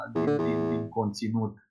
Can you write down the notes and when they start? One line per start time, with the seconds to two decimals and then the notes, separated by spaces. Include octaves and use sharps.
0.15 E2
0.27 D3
0.38 E2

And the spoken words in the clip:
din, din, din conținut.